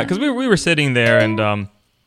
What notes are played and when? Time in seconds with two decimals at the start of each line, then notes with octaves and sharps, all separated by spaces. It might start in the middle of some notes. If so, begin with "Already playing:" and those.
Already playing: C#4
1.06 D#4
1.20 E4